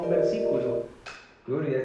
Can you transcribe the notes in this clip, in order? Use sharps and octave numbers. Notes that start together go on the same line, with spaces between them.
F4 G4 A#4 D5 D#5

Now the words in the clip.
un versículo. Gloria,